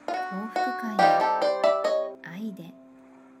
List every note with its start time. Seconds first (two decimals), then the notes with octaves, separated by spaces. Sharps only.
0.08 F4
0.14 F#4
0.56 F#4
0.99 G3 C4 D#4 F4 G4
1.20 G4 A4
1.42 C5 D5
1.64 D5 E5
1.84 C#5 D#5